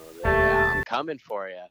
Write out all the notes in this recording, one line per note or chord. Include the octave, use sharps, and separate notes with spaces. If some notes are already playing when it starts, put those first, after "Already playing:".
E1 D#2 A3 G4 A5